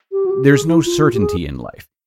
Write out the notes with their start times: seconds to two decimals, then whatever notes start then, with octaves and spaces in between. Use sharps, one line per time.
0.12 G4
0.26 F#4
0.30 G4
0.48 G#4
0.67 E4
0.85 F4
1.14 G4
1.20 G#4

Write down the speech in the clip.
there's no certainty in life.